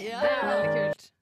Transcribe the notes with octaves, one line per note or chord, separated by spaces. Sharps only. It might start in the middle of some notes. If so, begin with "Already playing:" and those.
C#4 D5
C#5
G#3
D5
D#3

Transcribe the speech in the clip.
Yeah! Det er veldig kult.